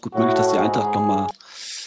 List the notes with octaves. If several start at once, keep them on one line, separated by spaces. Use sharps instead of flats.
A2 F#4
G#2 G#4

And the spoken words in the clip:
gut möglich, dass die Eintracht nochmal